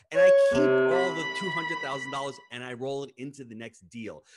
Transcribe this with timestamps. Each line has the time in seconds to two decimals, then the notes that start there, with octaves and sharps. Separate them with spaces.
0.13 C#5
0.53 C3
0.93 B5